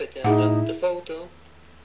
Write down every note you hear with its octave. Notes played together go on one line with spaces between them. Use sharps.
A2 D#4 E4 G#4 F#5